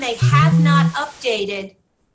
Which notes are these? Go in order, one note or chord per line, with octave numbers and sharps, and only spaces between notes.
B2
C#3
D#3
E3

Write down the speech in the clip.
they have not updated